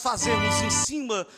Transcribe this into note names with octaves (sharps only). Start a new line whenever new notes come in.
E2 G2 D4 B5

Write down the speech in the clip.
fazermos em cima